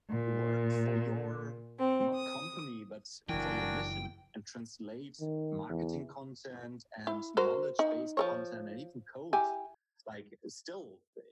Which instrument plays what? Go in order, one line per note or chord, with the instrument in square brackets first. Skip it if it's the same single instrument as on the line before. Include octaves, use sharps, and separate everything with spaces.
[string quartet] A#2
C4
D#6
[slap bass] F#1 E3 [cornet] D4 [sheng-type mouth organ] F#4 A#4 G#5 [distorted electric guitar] G5
[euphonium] D#3
E2
[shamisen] E4
F#4 A#4 C5
D#4
F3 A#4 C#5
E4 G4 G#5